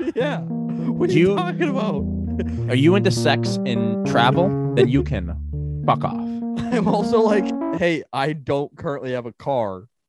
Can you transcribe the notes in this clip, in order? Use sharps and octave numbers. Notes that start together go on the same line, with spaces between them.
E3
A#3
E3
G3
E3
G3
E2
A#3
A#2
A#2
A#2
G3
G3
C#3
C#3
D3
D2
D2
D3
A#3
A#3
A#3
F3
A#3
C#4
E4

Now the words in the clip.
yeah, what are you you- talking about? Are you into sex and travel? then you can fuck off. I'm also like, hey, I don't currently have a car,